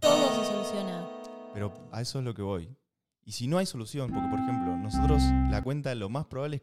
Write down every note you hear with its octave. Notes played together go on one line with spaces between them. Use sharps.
D#3 A3 B3 D#5
C4 E4
C2 C4